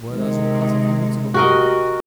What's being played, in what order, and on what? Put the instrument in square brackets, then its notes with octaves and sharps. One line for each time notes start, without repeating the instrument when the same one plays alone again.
[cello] C3 G#3 [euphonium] D#3
[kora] F#4 A#4 D#5 [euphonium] G4